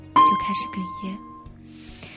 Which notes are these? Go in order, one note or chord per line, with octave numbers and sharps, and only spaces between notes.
C6